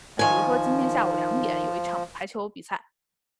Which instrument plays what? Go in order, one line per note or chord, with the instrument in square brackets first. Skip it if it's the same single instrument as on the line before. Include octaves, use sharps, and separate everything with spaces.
[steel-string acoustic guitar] D#3 G#5 [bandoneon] F3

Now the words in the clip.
那比如说今天下午两点有一场排球比赛，